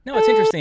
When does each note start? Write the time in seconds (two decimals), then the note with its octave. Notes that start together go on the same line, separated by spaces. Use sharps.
0.15 A4